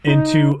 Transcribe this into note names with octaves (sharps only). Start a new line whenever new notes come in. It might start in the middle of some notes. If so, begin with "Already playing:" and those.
D#4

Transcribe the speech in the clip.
into